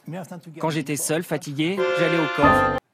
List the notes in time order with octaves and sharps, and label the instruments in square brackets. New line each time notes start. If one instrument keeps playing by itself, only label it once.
[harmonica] D4 F4 [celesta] F#4 [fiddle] C5
[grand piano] G1 [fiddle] C4 [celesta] A5 D#6 A6